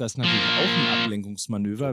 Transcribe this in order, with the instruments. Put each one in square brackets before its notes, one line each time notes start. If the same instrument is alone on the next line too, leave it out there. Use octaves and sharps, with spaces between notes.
[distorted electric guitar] F3 A#3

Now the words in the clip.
das natürlich auch ein Ablenkungsmanöver.